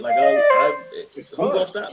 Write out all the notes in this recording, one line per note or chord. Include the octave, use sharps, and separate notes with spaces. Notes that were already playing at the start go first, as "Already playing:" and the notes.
F5
D#5
D5
C5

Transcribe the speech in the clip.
Like I, I it's who fun. gonna stop me?